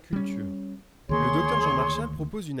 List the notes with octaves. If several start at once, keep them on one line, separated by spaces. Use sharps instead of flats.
G3 C#4
D2 D#3 A#3 G#4 C#5 C6